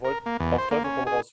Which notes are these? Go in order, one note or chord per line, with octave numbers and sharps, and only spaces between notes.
A#4
A#3
E2
C5
A#3
C#4
G#4